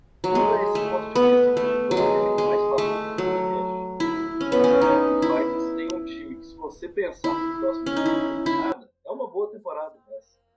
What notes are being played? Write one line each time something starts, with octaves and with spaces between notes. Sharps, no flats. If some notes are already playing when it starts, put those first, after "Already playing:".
F#3
G#3
A3
B3
A3
F#3
G#3
G#3
A3
F#3
E4
C#4
B3
C#4
D#4
E4
E4
C#4
D#4
E4
E4